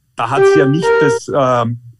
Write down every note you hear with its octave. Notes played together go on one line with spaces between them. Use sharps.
G4
A#4